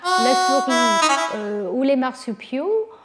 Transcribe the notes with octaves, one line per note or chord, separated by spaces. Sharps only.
F#4
E4
D#4
C#4
E4